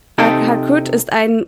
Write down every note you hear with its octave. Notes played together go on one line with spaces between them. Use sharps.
C3 D#4 A4 G5